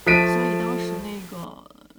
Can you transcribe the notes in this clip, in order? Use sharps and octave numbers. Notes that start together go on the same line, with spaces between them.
F3 A3 B6 D7 D#7